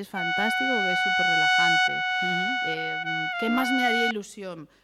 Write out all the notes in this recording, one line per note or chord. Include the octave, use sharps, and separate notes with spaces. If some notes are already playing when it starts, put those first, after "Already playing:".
F#5
F#5
F#5
F#5
F5
F#5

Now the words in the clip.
es fantástico, que es súper relajante. Eh, ¿Qué más me haría ilusión?